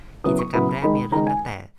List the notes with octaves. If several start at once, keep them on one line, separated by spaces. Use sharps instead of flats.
C#3 F#3 B3 E4 D#6
C#6
C#3 F#3 B3 E4 B5
D#3 G#3 D#4 B5
D#3 G#3 D#4 A#5
G#5